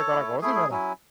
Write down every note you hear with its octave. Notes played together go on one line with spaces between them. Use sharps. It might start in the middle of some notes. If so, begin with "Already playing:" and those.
Already playing: A4 C#5
A3 E4
A3 E4 G#4
G#4
F#3 C#4 E4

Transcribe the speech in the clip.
y toda la cosa y mira,